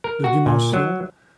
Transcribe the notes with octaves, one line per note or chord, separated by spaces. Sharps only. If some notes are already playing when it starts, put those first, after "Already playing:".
A#4
F#4
A#2
F#3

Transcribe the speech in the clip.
de dimension,